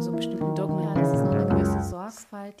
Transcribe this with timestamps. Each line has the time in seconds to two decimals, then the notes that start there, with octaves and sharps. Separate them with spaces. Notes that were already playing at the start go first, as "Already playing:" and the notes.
Already playing: E3 A#3
0.13 E4
0.41 D#3
0.69 D#3
0.95 C#3 E3
1.14 A#2
1.24 F#3
1.32 G#2
1.50 C#2 F#2